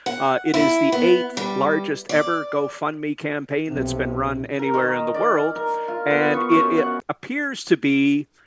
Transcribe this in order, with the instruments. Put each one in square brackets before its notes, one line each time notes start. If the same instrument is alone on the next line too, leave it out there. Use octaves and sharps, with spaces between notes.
[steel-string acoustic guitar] F#5
E4
B3
G3
D5
[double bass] B1 C3
[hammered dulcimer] A#4
D#3
D5
A#4
F4
B3
C#6
F#2
F#5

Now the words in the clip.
Uh, it is the eighth largest ever GoFundMe campaign that's been run anywhere in the world, and it, it appears to be